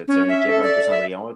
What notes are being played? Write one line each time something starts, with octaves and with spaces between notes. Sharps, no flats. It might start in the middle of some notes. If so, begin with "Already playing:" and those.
C#4
E5
A4
D5
E5